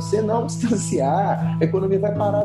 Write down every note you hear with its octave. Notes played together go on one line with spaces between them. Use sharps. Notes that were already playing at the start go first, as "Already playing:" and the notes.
Already playing: A2 E3 B4
A2 E3
A2 E3
A2 E3 C#4